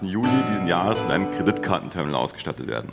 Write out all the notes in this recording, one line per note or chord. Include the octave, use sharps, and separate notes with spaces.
B2 F#3 D4
D3 B3 D4 B4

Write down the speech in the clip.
Juli diesen Jahres mit einem Kreditkartenterminal ausgestattet werden.